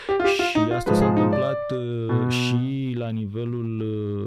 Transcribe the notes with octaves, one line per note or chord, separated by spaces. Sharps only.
G4
F4
G4
F4
D#4
F4
G#2 F3 G#3 B4
G#4
D#4
D5
B2 B3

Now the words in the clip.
Și asta s-a întâmplat uh, și la nivelul